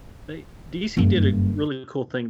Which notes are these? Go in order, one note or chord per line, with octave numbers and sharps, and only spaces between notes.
F#1 G2